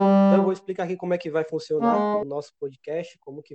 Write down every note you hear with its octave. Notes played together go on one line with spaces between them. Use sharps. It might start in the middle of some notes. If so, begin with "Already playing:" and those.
Already playing: G3
A#3
G#3